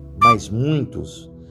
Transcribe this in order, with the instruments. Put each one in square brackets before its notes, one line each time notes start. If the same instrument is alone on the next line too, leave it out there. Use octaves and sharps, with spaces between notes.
[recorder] D6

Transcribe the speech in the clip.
mas muitos.